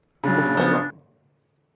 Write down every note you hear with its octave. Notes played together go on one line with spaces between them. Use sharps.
C#3 F#3 D4
F3 B3